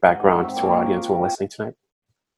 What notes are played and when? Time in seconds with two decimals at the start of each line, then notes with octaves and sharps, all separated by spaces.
0.03 G#2 A#4 D#5 F#5
0.20 D#4
0.39 C4 C#5 E5
0.56 A#2 A#3 F4
0.72 G#4 A#4 A5
0.96 G4